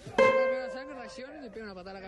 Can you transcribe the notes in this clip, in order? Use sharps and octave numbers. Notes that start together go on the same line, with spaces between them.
C5